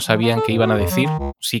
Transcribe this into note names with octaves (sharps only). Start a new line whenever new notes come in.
F3
A#3
A4
G#2
F#4
F2
F#3
D#3
C#2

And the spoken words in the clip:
sabían qué iban a decir, sí